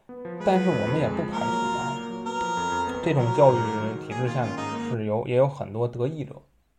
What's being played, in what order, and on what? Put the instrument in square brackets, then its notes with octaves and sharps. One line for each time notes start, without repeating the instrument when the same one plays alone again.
[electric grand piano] B3
F3
[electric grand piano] G#3 [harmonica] B4
[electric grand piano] F3
F2
F2
G#3
F3
[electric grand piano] A#3 [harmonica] A#4
[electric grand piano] F#3
F4
A#2
A#3
F#3
[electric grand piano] B3 [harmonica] A#4
[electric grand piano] F3
F2
F2
B3
F3
[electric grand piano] F#3 [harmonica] A#4
[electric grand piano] D#3
G#2
G#2
F#3
D#3
[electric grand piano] A#3 [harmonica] G#4
[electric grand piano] D#3 [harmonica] F4
[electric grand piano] C#4 [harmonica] F4
[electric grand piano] G#2 [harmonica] D#4
[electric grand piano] A#3